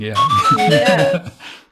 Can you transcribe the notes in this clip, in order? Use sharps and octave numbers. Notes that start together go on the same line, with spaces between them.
C#6
D6
E6
F#5
D5
C#5
C#5